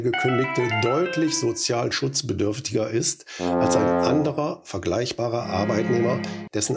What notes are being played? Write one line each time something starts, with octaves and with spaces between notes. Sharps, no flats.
F#5
E5
E4
A4
F5
E6
C5
E4
F2
G#2 F3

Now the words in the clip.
Gekündigte deutlich sozial schutzbedürftiger ist als ein anderer vergleichbarer Arbeitnehmer, dessen